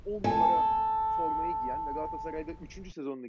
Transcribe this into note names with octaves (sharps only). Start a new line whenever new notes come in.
A4 G#5